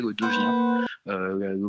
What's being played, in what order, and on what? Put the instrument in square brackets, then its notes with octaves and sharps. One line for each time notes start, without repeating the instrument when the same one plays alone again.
[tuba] A#3 [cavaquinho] B4 C5 F#5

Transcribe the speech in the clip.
le devient, euh,